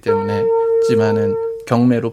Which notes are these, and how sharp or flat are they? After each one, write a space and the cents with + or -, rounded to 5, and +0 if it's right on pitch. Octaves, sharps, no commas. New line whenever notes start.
A#4 -40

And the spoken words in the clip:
때문에 지만은 경매로